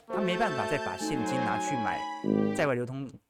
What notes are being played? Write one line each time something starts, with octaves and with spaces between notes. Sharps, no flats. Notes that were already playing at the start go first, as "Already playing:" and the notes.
A3 F#4 C5 A5 G6
F#3 A3 D#4 C5 G#5
C#5 B5
G#1 G4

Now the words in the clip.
他没办法再把现金拿去买在外流通